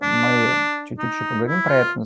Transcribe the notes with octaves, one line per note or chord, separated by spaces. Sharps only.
D4
D#4
E4
F4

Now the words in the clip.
мы чуть-чуть поговорим про это, но